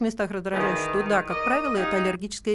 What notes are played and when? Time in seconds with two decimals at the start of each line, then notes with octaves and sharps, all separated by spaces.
0.53 D#3 E4 G#4 B4
1.30 A#4 D#5 D6 D#6
1.77 D#4 G4 F5 G#6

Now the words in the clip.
местах раздражающих, то да, как правило, это аллергическая